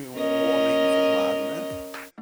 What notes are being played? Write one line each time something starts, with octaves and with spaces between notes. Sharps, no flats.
C#4 A#4 D#5